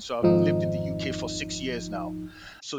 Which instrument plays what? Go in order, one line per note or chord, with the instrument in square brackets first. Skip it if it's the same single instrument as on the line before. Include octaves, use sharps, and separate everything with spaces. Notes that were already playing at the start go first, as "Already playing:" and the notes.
[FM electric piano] G#1 F2 F3 D#4